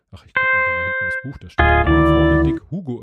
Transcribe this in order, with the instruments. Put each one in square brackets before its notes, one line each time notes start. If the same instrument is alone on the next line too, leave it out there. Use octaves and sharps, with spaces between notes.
[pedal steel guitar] C5
[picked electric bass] D1 [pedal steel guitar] F4 G#4 D#5
[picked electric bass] D2 D#3 [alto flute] E4 [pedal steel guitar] D5